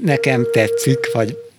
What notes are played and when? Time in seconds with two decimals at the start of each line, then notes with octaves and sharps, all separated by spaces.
0.06 A#4